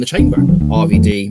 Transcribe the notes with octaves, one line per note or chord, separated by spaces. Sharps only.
E1 D#2 B2 D4
C3 F#3 C#4 D4
F1 E3 F#3
D2
E3
F2 E3 F#3 A3